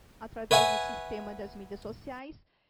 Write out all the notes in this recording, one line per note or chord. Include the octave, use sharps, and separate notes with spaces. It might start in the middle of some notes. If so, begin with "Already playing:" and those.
B4 C#5 E5 F#5 G#5